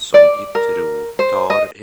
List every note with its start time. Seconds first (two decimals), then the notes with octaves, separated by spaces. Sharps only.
0.14 D5
0.55 A#4
1.19 C5
1.50 D#5